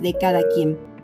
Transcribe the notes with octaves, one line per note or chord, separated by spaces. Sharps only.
C#5
A#4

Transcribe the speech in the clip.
de cada quien.